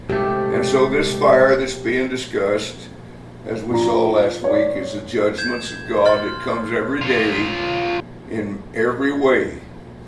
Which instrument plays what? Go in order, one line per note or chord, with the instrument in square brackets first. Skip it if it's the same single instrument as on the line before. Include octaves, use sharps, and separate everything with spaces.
[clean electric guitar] C2 G#2 A3 [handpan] G4
[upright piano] A#1 A#5
C#5 D5
[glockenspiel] G6 G#6 E7
C6 F6 A6
[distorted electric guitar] F4 C#5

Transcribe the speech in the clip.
And so this fire that's being discussed, as we saw last week, is the judgments of God that comes every day in every way.